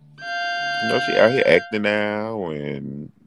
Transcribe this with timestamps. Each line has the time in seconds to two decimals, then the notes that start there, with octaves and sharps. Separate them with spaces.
0.22 F5 G6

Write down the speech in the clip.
You know, she out here acting now and